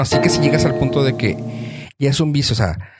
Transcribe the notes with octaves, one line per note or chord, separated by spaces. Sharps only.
D2 A#2 D#4 F4 A4 D#5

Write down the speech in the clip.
Así que si llegas al punto de que ya es un vicio, o sea,